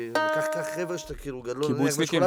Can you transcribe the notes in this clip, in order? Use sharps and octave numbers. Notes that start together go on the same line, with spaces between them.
D#4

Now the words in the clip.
קח, קח חבר'ה שאתה כאילו גדלו, קיבוצניקים.